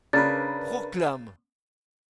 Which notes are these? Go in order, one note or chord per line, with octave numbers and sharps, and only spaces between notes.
C#3 D4 A#4 B4 A6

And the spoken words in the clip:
proclame